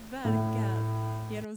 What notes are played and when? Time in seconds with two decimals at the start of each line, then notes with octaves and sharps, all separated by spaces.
0.25 A2